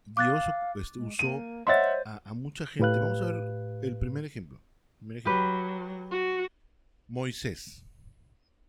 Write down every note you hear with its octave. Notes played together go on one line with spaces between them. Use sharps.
F5 D6 F#6 A6
G#3
A#3 D#7
C5 C#5 D#5 E5 F#5 C6 A6
A2 G4 B4 F5 F#6
F#3 G4 B4
F#4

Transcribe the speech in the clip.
Dios este, usó a, a, mucha gente. Vamos a ver el primer ejemplo. Primer ejemplo. Moisés.